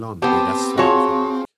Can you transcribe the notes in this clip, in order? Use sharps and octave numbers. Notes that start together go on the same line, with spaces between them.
B3 C4 G4 C5 A5
F4 F#4 G#4 C#5 F5 A5